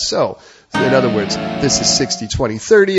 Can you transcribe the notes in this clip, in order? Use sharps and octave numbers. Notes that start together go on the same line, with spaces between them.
E2 G3 C#4 D#4 A4 D#5 F#5
A2 F#3 A4 E5 F5